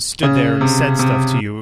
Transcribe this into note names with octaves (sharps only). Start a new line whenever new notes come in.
C#3
C3
C3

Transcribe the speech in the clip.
stood there and said stuff to you.